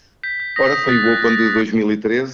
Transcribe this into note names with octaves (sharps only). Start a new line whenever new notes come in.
G6 B6
G6
D#6 A#6
D#6
F#6 A6
F#6
D#6
D#6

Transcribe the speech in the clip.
ora, foi o Open de 2013.